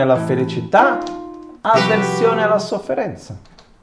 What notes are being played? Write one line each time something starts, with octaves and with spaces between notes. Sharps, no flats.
A2 E3
D#4 F4
C3 F3 G3 F#4 G4 B4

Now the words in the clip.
alla felicità, avversione alla sofferenza.